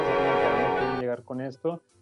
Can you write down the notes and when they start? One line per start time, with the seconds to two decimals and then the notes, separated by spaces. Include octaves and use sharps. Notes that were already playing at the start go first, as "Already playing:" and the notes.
Already playing: F#2 C#3 E3
0.76 F#4
0.80 G4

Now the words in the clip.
así como que a dónde quieren llegar con esto.